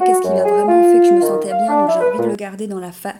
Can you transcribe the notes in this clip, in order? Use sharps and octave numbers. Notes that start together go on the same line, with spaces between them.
F#4
F#2
G#4
F4
D#3
F5
D4
E4
B4
A#2